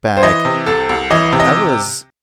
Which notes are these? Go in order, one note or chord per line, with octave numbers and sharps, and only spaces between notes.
C5
E3 D#5
C3
C2 A4
C2
E3 D#5
C3
D#5